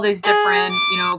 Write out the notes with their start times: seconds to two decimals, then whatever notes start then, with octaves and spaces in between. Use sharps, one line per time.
0.24 G#4
0.71 D6